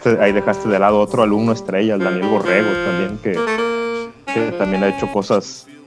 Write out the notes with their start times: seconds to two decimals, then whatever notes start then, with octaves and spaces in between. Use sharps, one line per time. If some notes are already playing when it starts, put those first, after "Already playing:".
0.17 G3
1.08 G3
1.99 F3
2.22 G3
2.45 F3
3.36 A#3
3.47 A3
3.58 A#3
4.28 C#4
4.39 D4
4.51 F3
4.62 D4
4.73 C#4